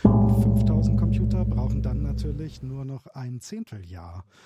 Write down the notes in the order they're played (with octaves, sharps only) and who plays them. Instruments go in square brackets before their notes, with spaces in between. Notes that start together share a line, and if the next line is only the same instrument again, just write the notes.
[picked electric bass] B1 A2 G3 G#3